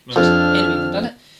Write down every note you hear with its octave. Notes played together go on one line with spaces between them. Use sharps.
F2 D4 F6